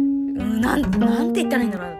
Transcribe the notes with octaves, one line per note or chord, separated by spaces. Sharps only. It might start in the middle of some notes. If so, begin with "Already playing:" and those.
Already playing: C#4
B3
F3
F#3
G#3
A#3
G#3